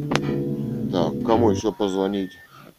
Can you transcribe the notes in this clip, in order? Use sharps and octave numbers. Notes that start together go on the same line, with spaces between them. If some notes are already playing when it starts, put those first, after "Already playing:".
Already playing: D3
C#2
C#2
A3
B2
C#2
C#2
B3
G2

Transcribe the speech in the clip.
Так, кому еще позвонить?